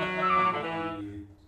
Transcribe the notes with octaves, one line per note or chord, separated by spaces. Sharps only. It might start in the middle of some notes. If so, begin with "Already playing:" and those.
Already playing: F#3
E6
D6
D3
E3